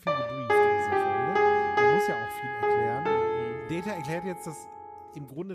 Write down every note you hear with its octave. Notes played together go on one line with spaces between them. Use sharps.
D5
G#4
G4
G#4
G#4
G#4
A4